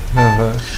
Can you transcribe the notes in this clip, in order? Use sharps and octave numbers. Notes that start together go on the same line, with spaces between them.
A5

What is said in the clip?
Aham.